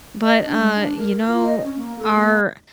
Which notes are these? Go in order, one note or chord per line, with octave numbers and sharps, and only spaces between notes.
D#5
D4
G#3
D4
A#4
F4
D#5
C#4
A#3
A4
A#3